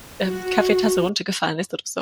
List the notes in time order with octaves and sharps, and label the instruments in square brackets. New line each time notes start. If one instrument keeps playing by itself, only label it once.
[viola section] F#4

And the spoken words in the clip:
ähm, Kaffeetasse runtergefallen ist oder so.